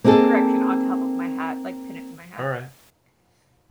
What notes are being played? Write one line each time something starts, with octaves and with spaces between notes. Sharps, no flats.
A#3 C4 D#4 G#4 A4